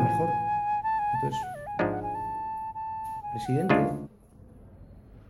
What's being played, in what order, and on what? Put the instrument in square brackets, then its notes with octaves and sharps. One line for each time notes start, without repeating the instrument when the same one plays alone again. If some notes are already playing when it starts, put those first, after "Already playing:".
Already playing: [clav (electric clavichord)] A1 A2 F3 [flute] G#5
[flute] A5
G#5
A5
A5
F#5
D5
G#5
[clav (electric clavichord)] G#2 F3 G#3 D4 [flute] F#5
[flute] F#5
G#5
A5
A5
G#5
F#5
[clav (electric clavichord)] D2 C#3 G#3 D4 F4 [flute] F5